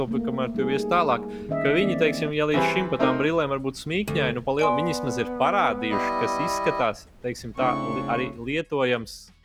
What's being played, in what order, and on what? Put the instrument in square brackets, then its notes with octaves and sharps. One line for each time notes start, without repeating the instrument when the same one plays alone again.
[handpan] A3 A#3
G3 D#4 G#4
G#4
D#3 C#4 D#5 E5
E3 A#3 C4 D5
[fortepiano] E3 G3 C4 G#4 B4
A3 C4 D#4 A#4
[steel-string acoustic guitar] D2
[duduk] B3 [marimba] D5 G#5 C6
[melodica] G3 E4 D#5
[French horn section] C#3 A3 [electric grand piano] C4 D4 E4 [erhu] C#6